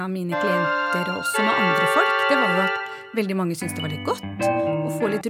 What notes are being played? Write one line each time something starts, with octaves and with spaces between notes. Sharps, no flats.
D4 C5 D5 F5 F6
G4 A4 C#5 A5 B5
G2 B3
F#7
G2
A#2 B3 E4 C5 D5 G5
D#3
A3 C#4 D4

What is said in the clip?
av mine klienter, og også med andre folk, det var jo at veldig mange syntes det var litt godt å få litt